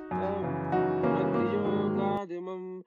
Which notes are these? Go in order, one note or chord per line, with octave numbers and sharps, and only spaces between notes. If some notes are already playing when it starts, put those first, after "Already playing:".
Already playing: D#4 F#4
F#2
C#3 E3
F#2 D#4 F#4
C#3 E3 A#3 C#4
G#2 A#3
D#3 F#3 G#3
A#3